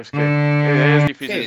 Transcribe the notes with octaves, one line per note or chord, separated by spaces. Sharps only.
D3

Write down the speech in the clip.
es que es difícil